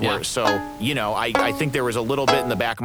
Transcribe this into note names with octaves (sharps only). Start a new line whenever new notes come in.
D4 G#4
C#4 C#5
B3 G#4 E5